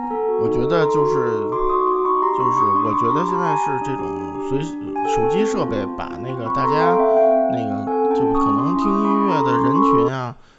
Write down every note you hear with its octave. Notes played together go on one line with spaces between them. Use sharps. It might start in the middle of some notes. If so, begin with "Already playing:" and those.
Already playing: B3 G#5 A#5
A4
F#4
D#4
A4
A4 A#5 C6
F#4
A4
D#4
F#4 C6 D6
F#4 C#6 D#6
F#4 C6 D6
D#4 B5 C#6
G4 A#5 C6
D4 B5 C#6
G4 C#6 D#6
C#6
D4 C6 D6
D6
D4 B5 C#6
G4 A#5 C6
G4 A5 B5
G4 G#5 A#5
G4
D4
G4
D4
G4
D4
D4
G4
G#5
A4 G5 A5
C4
C4
F4
F4
C4
F4
C4
C4 B5 C#6
A4 A#5 C6
A4 F5 G5
C4 E5 F#5
C4 F5 G5
C4
C4
C4
A4 F#5 G#5
C#4
G5 A5
C#4
C#6 D#6
C#4
C#4 C6 D6
E4
C#6 D#6
C#4
B5 C#6
C#4
A4 A#5 C6
C#4
C6 D6
C#4
B5 C#6
A4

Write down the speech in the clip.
我觉得就是就是，我觉得现在是这种随手机设备把那个大家那个就是可能听音乐的人群啊，